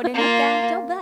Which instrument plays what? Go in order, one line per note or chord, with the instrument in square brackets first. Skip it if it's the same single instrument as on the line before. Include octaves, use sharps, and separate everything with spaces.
[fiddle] A#3 F4